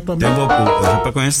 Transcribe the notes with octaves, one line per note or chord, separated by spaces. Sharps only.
A3 C#4 D#4 A#5
C4 D4 F#4 F#5
G#3 A#4 B4 E5 G#5
F3 F#4 A4 A#4 E5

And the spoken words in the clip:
também. Teve, o, o Chapecoense